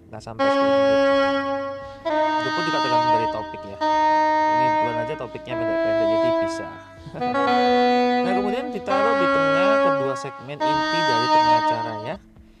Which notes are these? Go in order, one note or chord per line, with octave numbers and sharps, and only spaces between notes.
C#4
E4
D#4
D#4
E4
B3
C#4
B3
C#4
D#4